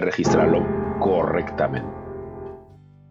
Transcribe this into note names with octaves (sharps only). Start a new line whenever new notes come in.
F1 D#2 C3 F3 G#3 G#5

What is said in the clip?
registrarlo correctamente.